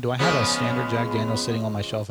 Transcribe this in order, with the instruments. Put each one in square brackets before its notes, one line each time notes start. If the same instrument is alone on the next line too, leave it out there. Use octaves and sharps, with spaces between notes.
[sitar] C#3 F3 G#3 [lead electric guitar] B3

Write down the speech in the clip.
Do I have a standard Jack Daniels sitting on my shelf